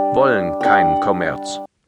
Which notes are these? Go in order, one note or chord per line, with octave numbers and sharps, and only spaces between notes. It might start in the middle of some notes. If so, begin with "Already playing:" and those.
Already playing: G3 D4 D5
G3 D4 F#5 G5